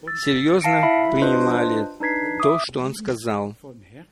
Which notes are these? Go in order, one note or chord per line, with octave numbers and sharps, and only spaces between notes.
E6 A6
F5 A5 A#6 C#7 D7
E4 E5 B5
D4 F4 B4 C5 D#5 C6
D4 D#4 B4 G#6 B6 C7
E5 D6 D#6